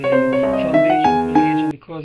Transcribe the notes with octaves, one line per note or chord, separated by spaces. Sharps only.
C#5
C3 C5
C#5
C2
D#5
D#3 E5
F#5
E2 G#5
D#3 G#5